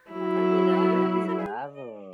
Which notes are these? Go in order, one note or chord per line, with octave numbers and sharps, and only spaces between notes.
F#3 E4